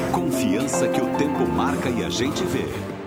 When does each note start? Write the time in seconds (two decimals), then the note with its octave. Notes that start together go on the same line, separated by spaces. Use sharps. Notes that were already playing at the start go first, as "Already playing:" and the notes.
Already playing: F2 C3 F3
0.13 F3
0.33 C3
0.53 C3
0.73 F3 C5
0.94 C3 G5
1.14 F2 A5
1.34 F3 A5
1.54 F2
1.75 F2
1.95 F3
2.16 A2
2.36 F3